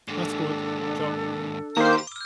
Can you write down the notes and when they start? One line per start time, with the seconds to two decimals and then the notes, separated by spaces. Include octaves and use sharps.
0.08 D#2 G#2 D4 A4
1.77 D#3 A#3 F#4 G4 C5